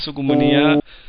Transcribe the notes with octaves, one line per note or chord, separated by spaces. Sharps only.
D3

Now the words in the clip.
su comunidad